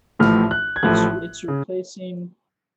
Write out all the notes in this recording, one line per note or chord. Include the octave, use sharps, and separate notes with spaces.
A1 A2 F3 A3 F6
F#6
G#6
A1 A2 F3 A3 F#6
C#3